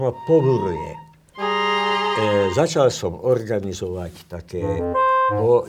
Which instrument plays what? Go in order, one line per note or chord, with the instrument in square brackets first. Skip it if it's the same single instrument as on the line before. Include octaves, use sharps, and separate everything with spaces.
[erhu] A#5
[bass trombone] G3 [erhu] G#4 [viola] A#5 C6
[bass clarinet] G2
F2
C5
G#2